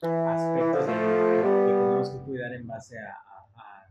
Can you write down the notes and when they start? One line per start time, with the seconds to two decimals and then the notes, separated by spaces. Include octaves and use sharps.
0.03 E3
0.59 E3
0.72 D3 F3
0.86 F3 A3
1.42 G3 B3